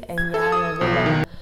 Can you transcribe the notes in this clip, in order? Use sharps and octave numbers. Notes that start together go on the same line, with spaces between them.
G#6
A4
D#6
B1
D#3